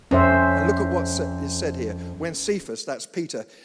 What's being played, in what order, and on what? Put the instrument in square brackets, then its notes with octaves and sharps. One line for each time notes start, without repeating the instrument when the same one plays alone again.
[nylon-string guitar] F2 [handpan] C#4 C5 E5